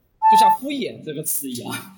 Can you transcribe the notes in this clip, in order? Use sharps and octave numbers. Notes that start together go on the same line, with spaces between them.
A5